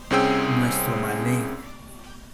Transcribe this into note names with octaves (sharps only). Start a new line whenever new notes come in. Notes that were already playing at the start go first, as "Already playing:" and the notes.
C2 C4 C#4 G#4 G5 E6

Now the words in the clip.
nuestro Malek.